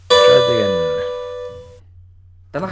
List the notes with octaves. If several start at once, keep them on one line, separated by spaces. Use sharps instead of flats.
B4 D5